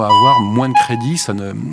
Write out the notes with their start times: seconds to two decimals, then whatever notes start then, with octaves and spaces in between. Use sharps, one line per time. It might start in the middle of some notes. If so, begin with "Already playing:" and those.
0.09 B5
0.74 G#5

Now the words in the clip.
va avoir moins de crédits, ça ne,